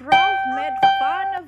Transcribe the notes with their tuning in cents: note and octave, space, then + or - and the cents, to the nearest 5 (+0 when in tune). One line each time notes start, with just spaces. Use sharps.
G5 -15
G5 -5